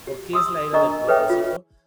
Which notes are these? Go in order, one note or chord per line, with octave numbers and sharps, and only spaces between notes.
G4
C6 D#6 E6
D4 A#4 D#5 A#5 C#6
G#4 A4 B4 C#5 E5 G5
F4